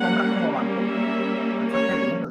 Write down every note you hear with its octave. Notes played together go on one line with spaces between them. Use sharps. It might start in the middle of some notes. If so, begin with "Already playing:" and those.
Already playing: G3 A#3 C#4 F#5
E5
C#5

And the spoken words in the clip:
compras como banco, tú estás perdiendo